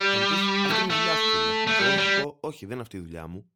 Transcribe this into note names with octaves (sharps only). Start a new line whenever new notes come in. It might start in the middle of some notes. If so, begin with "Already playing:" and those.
Already playing: G3
A3
A3
A3
G3
G3